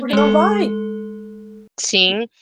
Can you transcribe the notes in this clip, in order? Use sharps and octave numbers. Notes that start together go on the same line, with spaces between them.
G#3 A4